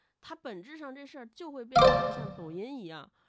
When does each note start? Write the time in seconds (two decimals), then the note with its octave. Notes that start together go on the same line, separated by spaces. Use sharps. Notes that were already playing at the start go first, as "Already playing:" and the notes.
1.76 F5
1.79 D6
1.82 C5
1.85 D5
1.88 A5